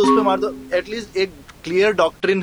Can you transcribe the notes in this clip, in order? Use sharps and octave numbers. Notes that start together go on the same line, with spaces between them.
C4 G#4 C#6